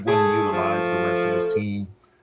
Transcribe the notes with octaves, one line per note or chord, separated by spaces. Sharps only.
A3 G#4 A4
F3